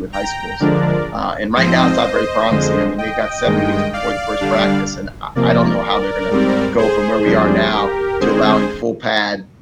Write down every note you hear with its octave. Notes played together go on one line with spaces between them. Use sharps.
G5 A#5
D3 F3 G#3 D4 A#4 D5
G#2 F3 C4 C5 D#5
F2 D3 G#3
D#5 G5
G2 D#3 G#3
D5 F5
D3 G3 D4
C3 F3 A#3 A#4 D5
G#2 G3 C4
G#4 C5
F2 C3 G3 D4
G4 A#4
D3 G#3 C4 G#4 C5